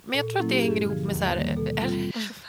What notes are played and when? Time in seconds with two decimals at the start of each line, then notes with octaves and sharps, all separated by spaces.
0.14 A#2 A4
0.39 F#3 A#3 C#4 E4
0.50 G4
0.62 G2 G#4
0.86 D3 F3
1.09 D#2
1.34 D#3 G3 A#3
1.56 B2 A4
1.81 G3 C4 F4